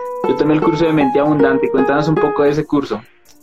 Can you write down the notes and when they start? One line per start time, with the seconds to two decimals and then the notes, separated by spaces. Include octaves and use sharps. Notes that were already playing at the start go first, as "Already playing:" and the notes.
Already playing: B4
0.24 A4
0.62 A4
1.01 G#5
1.39 A#4
1.78 G#4
2.16 G#4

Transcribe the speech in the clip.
Yo tomé el curso de mente abundante. Cuéntanos un poco de ese curso.